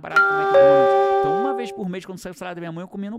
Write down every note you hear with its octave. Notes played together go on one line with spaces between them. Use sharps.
G4 F6
C#5